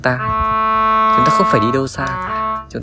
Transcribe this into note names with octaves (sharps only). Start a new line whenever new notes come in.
A3
F#3
A3